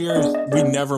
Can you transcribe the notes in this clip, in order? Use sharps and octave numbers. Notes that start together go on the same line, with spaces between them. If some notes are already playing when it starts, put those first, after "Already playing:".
D#5
B3 D4 G#4 D5
D#5
B3 D4 G#4 D5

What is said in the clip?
years, we never